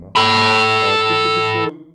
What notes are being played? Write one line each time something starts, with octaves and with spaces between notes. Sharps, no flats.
A4 B5